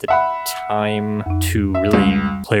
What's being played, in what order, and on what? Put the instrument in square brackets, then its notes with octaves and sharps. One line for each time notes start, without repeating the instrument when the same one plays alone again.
[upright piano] E5 F#5 B5
[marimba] F2 D#4
[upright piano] E5
[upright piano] C#2 [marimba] G3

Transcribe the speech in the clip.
the time to really play